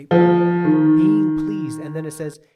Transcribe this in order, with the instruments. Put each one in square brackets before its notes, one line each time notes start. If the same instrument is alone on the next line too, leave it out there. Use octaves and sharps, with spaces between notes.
[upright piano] F3
D#3